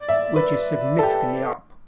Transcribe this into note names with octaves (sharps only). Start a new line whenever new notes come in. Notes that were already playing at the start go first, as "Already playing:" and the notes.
Already playing: D5
E5
B4
A4
G4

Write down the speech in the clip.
which is significantly up